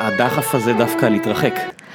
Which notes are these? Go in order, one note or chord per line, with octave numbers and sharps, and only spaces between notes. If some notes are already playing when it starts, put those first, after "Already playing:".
Already playing: C#5
A4
E4
F#4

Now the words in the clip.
הדחף הזה דווקא להתרחק.